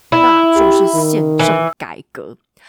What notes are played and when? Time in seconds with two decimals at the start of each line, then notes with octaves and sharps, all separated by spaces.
0.12 E4
0.57 G4
0.95 D#3
1.39 E3